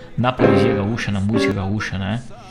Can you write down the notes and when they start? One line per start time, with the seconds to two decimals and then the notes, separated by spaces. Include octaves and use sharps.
0.39 C#2 C#3 G3 C4
1.34 G3 C#4